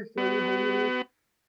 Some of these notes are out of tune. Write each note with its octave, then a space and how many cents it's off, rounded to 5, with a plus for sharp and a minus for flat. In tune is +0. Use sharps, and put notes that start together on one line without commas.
B3 +30 F#4 +40